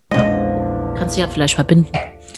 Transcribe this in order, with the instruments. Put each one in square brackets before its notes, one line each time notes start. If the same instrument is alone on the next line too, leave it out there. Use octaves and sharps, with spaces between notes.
[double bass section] A#1 E2 [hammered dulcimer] D3 F3 D4 [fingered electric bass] G#3 C#4 [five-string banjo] D#5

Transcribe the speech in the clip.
Ja. Kannst du ja vielleicht verbinden.